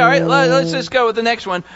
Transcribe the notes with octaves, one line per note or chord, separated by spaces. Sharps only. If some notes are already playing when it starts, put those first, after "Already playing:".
Already playing: E3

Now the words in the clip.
All right, let's just go with the next one.